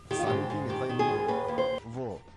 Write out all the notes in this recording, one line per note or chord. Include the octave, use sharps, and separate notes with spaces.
D#3 G4
F4
G#2 G4
G#2
D#3 G4
D#3
G#4
G#2
D#2 B4
D#2
C5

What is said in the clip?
Samim tim je taj nivo vo,